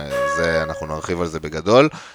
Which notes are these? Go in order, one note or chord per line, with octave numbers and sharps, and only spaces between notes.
C#5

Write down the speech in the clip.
זה, אנחנו נרחיב על זה בגדול.